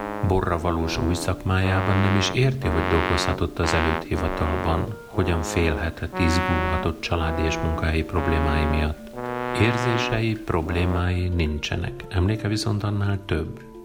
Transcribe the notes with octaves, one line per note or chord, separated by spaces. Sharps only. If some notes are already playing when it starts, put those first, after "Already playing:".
Already playing: G#2
E2
F#2
F#2
E2
F#2
G#2
F#3
E3
C#3
B2
F#2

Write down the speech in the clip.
Borra valós új szakmájában nem is érti, hogy dolgozhatott az előtt hivatalban, hogyan félhetett, izgulhatott családi és munkahelyi problémái miatt. Érzései, problémái nincsenek, emléke viszont annál több.